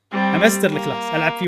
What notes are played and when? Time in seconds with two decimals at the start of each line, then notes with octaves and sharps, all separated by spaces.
0.12 G3 C4
0.72 A#3